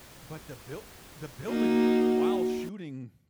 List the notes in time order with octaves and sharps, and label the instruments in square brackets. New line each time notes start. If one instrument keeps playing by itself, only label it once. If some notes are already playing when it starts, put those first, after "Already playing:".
[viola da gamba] A#3 D#4 [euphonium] F#4